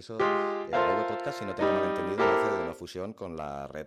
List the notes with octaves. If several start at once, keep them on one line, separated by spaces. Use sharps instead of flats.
G#3 F4 G4
F4 A4 A#4 C5 E5 F5
G3 D#4 D#5
A#3 E4 G4 A4 A#4 C5